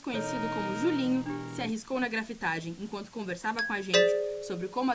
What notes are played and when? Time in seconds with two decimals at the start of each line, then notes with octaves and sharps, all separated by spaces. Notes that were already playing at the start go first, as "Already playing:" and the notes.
0.14 B2 E3 D#4 A4 A#4 C#5 D#5
1.26 D4 G4 A#4
3.59 G#6
3.94 G#4 C5 D5 A6 B6 E7